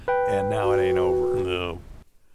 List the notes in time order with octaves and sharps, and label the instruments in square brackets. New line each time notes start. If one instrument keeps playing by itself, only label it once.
[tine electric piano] B4 G5
[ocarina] F#4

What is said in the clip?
and now it ain't over No.